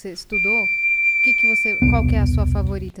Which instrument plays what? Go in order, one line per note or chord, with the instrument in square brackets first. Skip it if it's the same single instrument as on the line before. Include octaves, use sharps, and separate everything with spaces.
[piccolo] D7
[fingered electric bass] E1 C2 B3